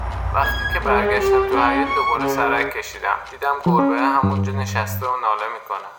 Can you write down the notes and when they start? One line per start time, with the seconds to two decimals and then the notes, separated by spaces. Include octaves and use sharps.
0.42 G#6
0.84 G#3
1.22 G4
1.55 C#4
1.89 C#6
2.20 C#3
3.66 F3
3.79 C#4
4.23 G2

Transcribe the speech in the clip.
وقتی که برگشتم تو حیات دوباره سرک کشیدم. دیدم گربه همونجا نشسته و ناله می‌کنه.